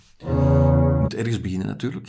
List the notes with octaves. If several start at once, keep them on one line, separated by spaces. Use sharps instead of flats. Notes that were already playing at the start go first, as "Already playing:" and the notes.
E2 C#3